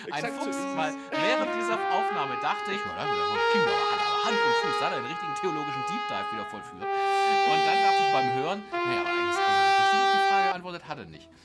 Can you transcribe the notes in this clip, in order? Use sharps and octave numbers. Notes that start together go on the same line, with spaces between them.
C#4
D#4
F4
G4
G#4
G#4
A#4
G#4
G#4
A#4
G#4
G#4
G4
F4
F4
G4